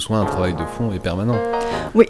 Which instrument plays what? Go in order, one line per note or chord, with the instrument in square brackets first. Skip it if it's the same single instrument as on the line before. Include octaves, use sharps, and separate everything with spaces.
[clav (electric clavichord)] D2 G#2 C#3 [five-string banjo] F3
[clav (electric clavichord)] A#2 G#3
[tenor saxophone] A#3 [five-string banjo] C5
[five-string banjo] F#3 D#5 A#5
[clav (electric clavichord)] G#1 D#2 G#3